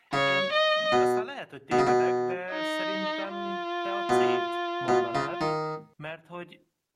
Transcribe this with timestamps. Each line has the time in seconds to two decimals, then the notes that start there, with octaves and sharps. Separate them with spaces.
0.13 C#3 C#5
0.53 D#5
0.92 B2
1.72 B2
1.79 C#3
1.87 B2
2.51 D#4
3.30 F4
4.09 B2
4.88 B2
5.15 C#3
5.41 D#3